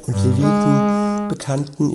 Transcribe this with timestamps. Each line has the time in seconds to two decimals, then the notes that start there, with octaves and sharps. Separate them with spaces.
0.13 G2
0.41 G#3